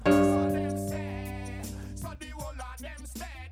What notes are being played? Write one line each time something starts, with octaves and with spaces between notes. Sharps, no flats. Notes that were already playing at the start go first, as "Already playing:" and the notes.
G2 C#5